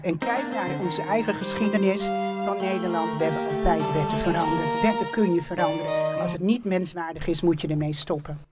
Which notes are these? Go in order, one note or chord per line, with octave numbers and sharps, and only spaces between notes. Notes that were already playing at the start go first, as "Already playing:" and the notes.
C4 D#4 A#4
A#3 D4
C4 C5
D3
D#3 A#4
G3 C5
F5
A3 G5
A#4
A#3 G4
A3
G3 A4
G3
A3
G3
A#3 A#4
D#3 D5
D#5
F3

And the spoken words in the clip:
En kijk naar onze eigen geschiedenis van Nederland. We hebben altijd wetten veranderd. Wetten kun je veranderen. Als het niet menswaardig is, moet je ermee stoppen.